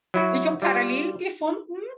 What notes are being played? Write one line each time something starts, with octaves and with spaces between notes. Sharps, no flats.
F#3 E4 F#4
G3 F4